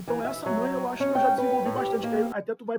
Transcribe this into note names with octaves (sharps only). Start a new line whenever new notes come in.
E3
E5
F#3
C#4
G5
B4
A2
G4
A#3